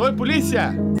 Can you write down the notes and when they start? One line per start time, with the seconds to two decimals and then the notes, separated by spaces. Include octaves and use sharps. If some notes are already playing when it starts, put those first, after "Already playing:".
Already playing: F#2 D#3 G#3 F4
0.30 F#2 E4
0.76 D#3 G#3